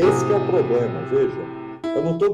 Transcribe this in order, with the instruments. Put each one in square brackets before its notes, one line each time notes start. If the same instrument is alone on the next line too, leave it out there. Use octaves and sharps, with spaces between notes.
[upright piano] A2 C3 [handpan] F#4 G#4
[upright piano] E4